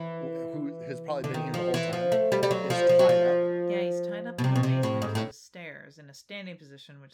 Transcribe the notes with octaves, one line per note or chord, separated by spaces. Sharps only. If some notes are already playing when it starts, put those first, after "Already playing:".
Already playing: E3
D3
D#3
F3
E3
F3
A3
G3
G3
F#3
F3
F3
F#3
F3
B2
C3
B2
C3
A2
G#2
A2